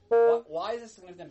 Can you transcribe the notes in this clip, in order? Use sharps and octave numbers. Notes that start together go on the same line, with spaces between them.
A#3